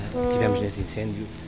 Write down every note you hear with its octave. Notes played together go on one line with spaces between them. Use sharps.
B3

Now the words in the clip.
tivemos nesse incêndio